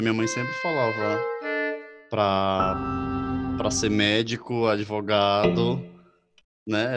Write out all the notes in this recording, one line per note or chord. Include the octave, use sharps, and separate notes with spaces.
C5
A#4 G#5 E6
D4 A4 D#5
F1 C#2 F#2 C3 G4 E6
F2